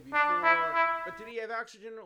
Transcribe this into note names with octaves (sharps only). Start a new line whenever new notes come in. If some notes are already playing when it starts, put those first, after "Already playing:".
D4
E4
E4